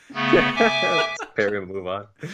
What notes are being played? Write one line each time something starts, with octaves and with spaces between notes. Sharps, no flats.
C#3 A3 B3
E5 G#5 D6